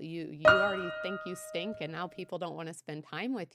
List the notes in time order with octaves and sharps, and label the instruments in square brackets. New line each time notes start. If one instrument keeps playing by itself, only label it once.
[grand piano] D#5 F6